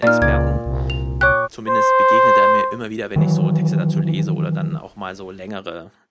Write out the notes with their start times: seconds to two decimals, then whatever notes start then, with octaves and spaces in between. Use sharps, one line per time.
0.02 A#2 D#4 D5 F6
0.22 C#2 D5 G#6
0.66 C2
0.90 F7
1.21 C#5 G5 C#6 D6 F#6
1.69 C5
3.16 D#3 E3 F#3